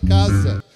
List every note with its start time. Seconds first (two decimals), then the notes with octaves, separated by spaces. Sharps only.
0.03 F#2
0.28 G2